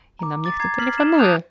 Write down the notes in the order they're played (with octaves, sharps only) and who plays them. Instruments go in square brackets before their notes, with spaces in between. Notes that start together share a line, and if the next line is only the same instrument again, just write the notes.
[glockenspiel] A#5 D6
D6 A6
A#5 G#6 C7
F6 B6 C7 F#7
E7
A5 D6 D#6 F#6 G6 F7